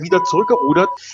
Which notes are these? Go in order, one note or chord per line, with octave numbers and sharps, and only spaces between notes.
B5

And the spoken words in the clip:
wieder zurückgerudert,